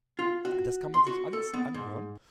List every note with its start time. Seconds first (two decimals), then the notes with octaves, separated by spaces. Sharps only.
0.19 F4
0.45 F#4
0.94 C6
1.07 F#4
1.33 A4
1.54 B3
1.74 G#2